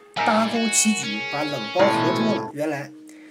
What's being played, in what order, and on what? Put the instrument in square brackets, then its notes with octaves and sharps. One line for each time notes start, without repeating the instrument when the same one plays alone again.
[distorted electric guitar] A#2 G3 [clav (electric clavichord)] D#4 A#4 E5 [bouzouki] G#5
[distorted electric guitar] F#4
C#4
[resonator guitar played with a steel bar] A2 [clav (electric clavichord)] C3 G#3 F4
[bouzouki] B2 E3 E5